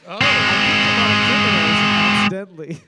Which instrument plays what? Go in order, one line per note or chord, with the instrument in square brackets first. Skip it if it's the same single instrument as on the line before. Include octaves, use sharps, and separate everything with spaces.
[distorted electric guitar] G#3 C4